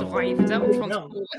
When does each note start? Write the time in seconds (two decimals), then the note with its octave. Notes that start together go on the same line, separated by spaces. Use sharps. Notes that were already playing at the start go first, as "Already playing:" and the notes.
Already playing: F#2
0.15 B3
0.27 F#3
0.39 G#3
0.62 B3